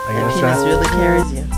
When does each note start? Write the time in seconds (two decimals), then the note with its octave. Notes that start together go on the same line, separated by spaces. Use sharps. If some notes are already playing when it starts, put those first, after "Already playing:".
Already playing: C5
0.12 C3
0.52 C#3 A#4
0.92 F3